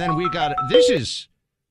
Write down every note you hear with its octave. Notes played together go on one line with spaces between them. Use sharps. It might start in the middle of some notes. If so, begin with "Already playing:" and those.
Already playing: F#5
C#6
E6
F#5
E6
B4